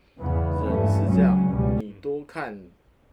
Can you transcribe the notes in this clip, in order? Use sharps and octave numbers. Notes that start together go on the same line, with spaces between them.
E2 C#3 E3 B3
G2 E3 A3 C#4
C#2 C#3 F#3 C#4
C#2 B2 G3 C#4